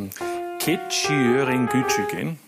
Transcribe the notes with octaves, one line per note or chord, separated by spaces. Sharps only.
F4
F#4
G4
G#4
A4
G#4
G4
G#4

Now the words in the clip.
ähm, Keçiören-Gücü gehen.